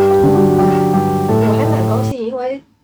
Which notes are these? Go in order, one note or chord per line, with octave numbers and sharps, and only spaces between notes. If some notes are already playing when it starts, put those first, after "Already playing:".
Already playing: G2 G4
G4
D3
F#4
F#3 G4
G2 G4
A2 A3 A4
A2